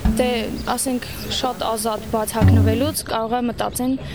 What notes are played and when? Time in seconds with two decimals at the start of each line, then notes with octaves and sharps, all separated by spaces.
0.05 A3
2.41 F#2